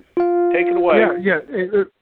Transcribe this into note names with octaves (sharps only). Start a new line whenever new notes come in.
F4 F5